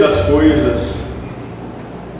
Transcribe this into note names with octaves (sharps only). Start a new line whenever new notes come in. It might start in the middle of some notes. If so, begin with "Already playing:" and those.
C#2 F#2 D5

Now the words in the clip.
das coisas,